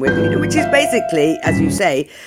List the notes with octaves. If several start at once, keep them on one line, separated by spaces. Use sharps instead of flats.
G#1 F3 B4 G6
E5 F5
D#1 F#2 B6 E7